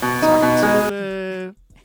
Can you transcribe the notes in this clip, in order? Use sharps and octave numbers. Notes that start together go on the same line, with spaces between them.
B2
D#4
B2
G#3